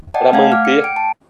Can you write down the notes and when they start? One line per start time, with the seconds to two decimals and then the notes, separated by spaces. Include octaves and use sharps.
0.14 D5 D#5 F#5 G5 A5
0.33 A3 D5 F5 F#5 G#6
0.50 D6 F6 G#6
0.65 C#7
0.84 G5 D7
0.96 A5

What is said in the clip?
para manter